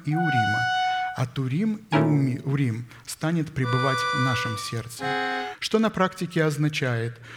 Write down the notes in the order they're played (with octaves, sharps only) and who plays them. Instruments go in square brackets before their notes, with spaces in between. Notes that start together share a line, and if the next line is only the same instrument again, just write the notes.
[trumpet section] F#5
[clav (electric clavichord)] A#2 A3 C#4 E4 A#4 G#5
[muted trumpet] B4 [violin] D6
[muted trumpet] C4 [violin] G#4 F#5